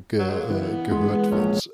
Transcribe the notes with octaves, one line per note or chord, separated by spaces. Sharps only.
F#3
G#3
A#3
E3 B3
G#3
A#1 C#4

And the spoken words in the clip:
ge, äh, gehört wird.